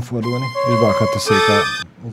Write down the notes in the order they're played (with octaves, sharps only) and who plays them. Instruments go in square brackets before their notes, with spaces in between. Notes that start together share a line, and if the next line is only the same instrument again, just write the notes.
[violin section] C6
[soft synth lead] C#5
[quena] A4 [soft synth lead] D6 [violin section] D#6 G6 A6